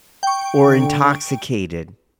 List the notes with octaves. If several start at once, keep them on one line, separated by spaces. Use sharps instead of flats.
G5 C#6
D3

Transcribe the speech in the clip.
or intoxicated.